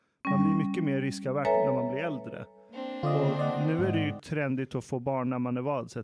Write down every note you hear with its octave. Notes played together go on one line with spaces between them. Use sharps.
G3 C#4
A4 B4 C#5 E5 G#5 A#5
A#3 C4 D4
D3 F4 D5 D#5
D5 D#5 F#5
G#2